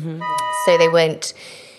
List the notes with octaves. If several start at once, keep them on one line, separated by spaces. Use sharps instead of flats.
D#5 B5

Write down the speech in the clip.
So they won't,